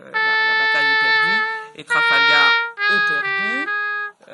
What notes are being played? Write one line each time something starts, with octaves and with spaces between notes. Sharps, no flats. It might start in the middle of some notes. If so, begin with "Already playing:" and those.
A4
A#4
G#4
G4
G#4